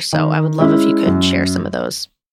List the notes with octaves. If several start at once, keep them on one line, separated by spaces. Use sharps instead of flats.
D#3
G#3 C#4 E4
F#2